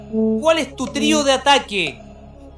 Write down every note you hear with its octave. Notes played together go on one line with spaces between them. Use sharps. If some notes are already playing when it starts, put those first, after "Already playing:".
A3
A3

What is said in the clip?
¿Cuál es tu trío de ataque